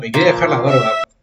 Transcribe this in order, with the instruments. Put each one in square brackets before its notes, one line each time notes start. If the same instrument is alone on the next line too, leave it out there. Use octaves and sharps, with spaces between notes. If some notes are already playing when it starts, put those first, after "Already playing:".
[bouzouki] A#2 F3
[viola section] E5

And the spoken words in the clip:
Me quería dejar la barba,